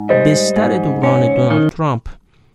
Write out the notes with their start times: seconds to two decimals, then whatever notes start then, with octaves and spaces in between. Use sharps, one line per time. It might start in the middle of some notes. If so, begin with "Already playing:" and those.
Already playing: G#2
0.09 G3 C5 D#5
0.56 G#2
1.03 C#4
1.51 D#3